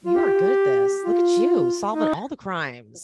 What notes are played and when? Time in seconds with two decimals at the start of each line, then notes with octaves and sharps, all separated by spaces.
0.06 F4
0.15 G4
1.04 F4
1.94 D#4